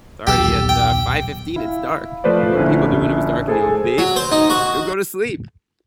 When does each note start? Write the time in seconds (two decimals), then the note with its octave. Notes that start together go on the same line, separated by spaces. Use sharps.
0.27 D#1 B1 E2 G4 A4
0.69 G5
1.56 E4 F5
2.24 F3 A3 B4 C5 D5
2.57 A#1 D3 C#4 E4 E5 F#6
3.48 G#4 A4 C5 G#5
3.98 F#3
4.16 C5
4.32 D#4
4.50 F#4